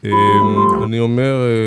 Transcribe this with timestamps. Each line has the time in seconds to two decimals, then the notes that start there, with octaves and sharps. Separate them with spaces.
0.12 F3 B5
0.26 G3
0.42 A3
0.56 G3 C6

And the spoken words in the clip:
אני אומר,